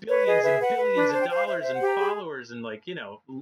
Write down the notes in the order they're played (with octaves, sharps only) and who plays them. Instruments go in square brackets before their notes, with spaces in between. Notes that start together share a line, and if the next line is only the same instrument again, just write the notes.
[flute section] B4 C#5
G#4 D#5
B4 E5
B4 F#5
B4
D4 B5
C5 A5
G5
C5 F5
C5 E5
C5 E5
F#5
G4 A#5
G#4 B5